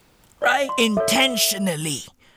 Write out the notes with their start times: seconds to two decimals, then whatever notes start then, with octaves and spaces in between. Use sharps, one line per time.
0.42 D5 D#5 F5
0.69 C6
0.97 A4 C#5 E5